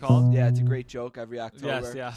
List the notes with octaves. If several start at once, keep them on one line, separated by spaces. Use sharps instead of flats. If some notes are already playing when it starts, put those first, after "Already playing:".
B2